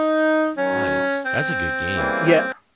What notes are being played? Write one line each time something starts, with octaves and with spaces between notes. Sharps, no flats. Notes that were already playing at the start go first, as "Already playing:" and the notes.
Already playing: D#4
F#2 D#3 F#3 C#4
C4
C#3 E3 G3 A#3